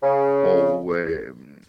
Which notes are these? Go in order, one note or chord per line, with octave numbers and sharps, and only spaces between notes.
C#3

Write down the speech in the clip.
Og øh,